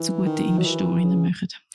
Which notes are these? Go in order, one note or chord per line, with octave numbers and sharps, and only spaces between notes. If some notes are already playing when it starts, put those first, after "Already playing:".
Already playing: E3
D#3
F#3
E3
C#3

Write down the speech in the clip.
zu guten Investorinnen machen?